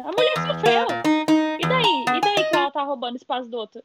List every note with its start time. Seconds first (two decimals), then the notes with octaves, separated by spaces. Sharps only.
0.18 D#5
0.36 E2
0.66 A#3
0.89 A#2
1.04 D#4
1.28 D#4
1.63 E2
1.84 A#5
2.07 B3
2.23 G#5
2.37 D#5
2.53 F4